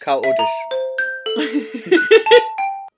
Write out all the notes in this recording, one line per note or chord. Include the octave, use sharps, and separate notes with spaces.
E5
A#5
C5
G6
A4
F#6
A5
G5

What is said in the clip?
Chaotisch.